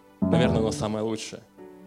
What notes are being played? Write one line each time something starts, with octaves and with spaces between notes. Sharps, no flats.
F#2
E3
E2
D3